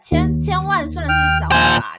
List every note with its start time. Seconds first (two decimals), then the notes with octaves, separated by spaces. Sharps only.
0.12 D#2
1.09 G5 F6
1.52 A#2 C5 G#5